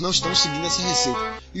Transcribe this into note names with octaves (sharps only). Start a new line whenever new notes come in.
A3 C#4
B3
A3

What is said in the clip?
não estão seguindo essa receita. E